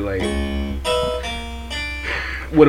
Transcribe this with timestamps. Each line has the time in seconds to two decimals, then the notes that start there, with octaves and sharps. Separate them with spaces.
0.20 C#2 C#6
0.85 D#4 B4 E5
1.23 A#3
1.71 D4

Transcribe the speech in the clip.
like with